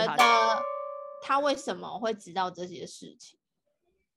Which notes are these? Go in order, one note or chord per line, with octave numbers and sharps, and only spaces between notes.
C#5 D5 C6 C#6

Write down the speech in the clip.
得他为什么会知道这些事情？